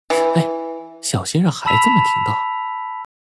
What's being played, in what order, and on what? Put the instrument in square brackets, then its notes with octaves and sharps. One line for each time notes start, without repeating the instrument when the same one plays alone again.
[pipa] E3
[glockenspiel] A5 B5 E6 B6 F7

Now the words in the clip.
哎，小心让孩子们听到。